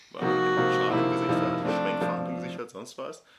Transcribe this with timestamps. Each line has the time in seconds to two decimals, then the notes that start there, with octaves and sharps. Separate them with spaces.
0.20 C3 F3 A#3 D#4 F#4
0.56 C3 F3 A#3 D#4
0.92 C3 F3 A#3 D#4 E4
1.28 C3 F3 A#3 D#4
1.65 F3 A3 C4 D4
2.01 F3